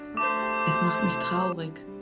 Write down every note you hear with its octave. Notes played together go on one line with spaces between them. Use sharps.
A3 C5 D6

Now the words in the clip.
Es macht mich traurig,